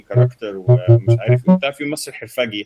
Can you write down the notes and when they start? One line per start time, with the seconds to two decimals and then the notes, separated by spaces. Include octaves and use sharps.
0.15 B2
0.68 B2
0.88 A#2
1.07 A#2
1.28 B2
1.48 F#3